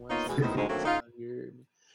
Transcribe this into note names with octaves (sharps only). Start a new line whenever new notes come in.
A#3 B3 D#4 F4 C#5 D#5
B2 E3 G#3
A2 D#3 B3 D#4 C5
D2 G#2
D3 D#3 F#3 A3 A#3 C4
G#2 C#3 D#4 F4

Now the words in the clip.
One time, one time, you heard me.